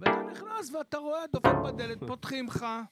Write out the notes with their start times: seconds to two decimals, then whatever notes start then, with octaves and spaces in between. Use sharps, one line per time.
0.06 G3 A#3 D4 E4 G#4 A4
1.44 D2 G#2 C#3 F3 A3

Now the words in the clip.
ואתה נכנס ואתה רואה, דופק בדלת, פותחים לך,